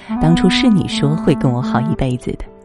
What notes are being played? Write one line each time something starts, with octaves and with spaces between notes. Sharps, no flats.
A3
B3
A3
A3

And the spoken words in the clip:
：“当初是你说会跟我好一辈子的。”